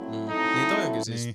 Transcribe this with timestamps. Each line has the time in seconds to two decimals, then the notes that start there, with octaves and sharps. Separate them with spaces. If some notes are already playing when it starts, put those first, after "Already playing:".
Already playing: F#3 A3 C4 E4
0.29 F#3 A3 C4 D#4 E4 A4